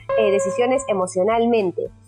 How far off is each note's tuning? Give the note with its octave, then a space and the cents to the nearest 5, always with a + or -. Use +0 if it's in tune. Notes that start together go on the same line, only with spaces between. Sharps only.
C#5 -30 C6 +0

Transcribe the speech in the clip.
eh, decisiones emocionalmente.